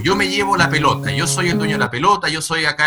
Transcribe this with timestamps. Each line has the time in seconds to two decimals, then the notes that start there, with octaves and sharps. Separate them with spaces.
0.11 C#4
0.59 C#3
1.05 C#3
1.52 G#3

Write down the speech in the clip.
Yo me llevo la pelota, yo soy el dueño de la pelota, yo soy acá